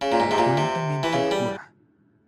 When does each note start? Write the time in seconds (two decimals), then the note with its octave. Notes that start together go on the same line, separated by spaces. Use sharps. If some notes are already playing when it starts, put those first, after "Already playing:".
0.01 C#3
0.12 A#2
0.20 G#2
0.31 C3
0.38 A#2
0.57 C3
1.03 E3
1.13 C#3
1.31 G3